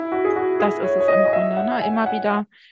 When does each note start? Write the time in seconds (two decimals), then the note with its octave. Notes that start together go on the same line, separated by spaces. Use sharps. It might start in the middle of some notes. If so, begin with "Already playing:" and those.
Already playing: E4
0.12 F#4
0.25 G#4
0.36 F#4
0.60 G#4
0.84 C#5
1.00 C#5
1.08 D#5
1.25 D#5
1.33 E5
1.57 F#5
1.81 G#5
2.06 F#5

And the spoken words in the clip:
Das ist es im Grunde. Ne? Immer wieder